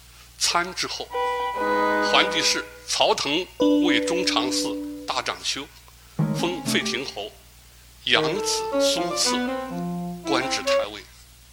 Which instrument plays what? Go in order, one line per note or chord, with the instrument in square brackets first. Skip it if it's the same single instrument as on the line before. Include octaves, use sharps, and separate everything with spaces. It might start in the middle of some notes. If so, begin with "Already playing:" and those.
[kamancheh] B4 G5
[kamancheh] G#3 D#4 [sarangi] B4
[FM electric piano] D4 B4
[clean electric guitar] D#3 G#3 A3 D#4 A#4 C#5
C4 C#4 G#5
C3 A3 D4
G4
[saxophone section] D#3
A4
C#4
F3
D5
B3
C4
F3
E4
C4
C#5